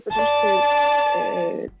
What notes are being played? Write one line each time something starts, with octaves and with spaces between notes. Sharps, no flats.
D5 A5